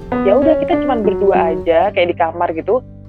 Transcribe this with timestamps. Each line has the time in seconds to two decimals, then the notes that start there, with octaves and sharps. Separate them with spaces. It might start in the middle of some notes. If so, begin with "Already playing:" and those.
0.12 B3
0.42 C#4
0.73 D4
1.04 F#3
1.35 F#3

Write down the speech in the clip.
ya udah kita cuman berdua aja kayak di kamar gitu.